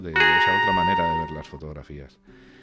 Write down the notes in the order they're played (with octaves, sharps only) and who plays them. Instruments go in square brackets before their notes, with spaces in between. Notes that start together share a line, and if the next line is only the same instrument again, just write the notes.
[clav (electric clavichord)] F#4 G#4 [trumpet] A#5